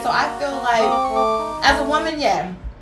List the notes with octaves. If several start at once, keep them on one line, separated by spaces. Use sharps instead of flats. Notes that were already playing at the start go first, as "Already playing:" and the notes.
Already playing: A#3
F#4
A#3
C4 D#6
D6
C#6
A3
D6
D#4
A3